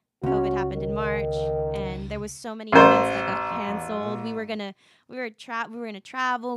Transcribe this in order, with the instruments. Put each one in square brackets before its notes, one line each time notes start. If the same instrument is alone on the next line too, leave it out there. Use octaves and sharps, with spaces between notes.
[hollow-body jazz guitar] C#2 C#4 [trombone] F#4
[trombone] D#3
[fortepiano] A1 C5